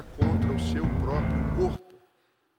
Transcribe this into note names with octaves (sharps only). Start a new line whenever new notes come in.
F2 A2 C3 A#3
E2 A#3
A#1 F2 C3
A1 D2 A2 F3